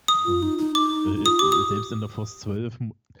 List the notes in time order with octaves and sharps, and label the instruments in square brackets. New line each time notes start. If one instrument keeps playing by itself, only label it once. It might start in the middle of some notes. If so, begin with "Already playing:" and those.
[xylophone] D#6
[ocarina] F4
D#4
D#4
[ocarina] D#4 [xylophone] D6
[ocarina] D#4
[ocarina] F4 [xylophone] D#6
[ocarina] G4 [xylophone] D6
[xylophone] D#6